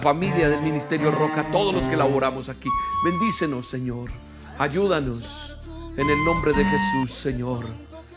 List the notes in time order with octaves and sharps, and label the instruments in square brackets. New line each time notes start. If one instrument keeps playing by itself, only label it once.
[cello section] D3
D#3
C3
[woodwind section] C#6
[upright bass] D#1 [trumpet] C6
[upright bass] G3 G#3 [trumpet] A#5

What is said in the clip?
familia del ministerio Roca, todos los que laboramos aquí. Bendícenos, Señor. Ayúdanos en el nombre de Jesús, Señor.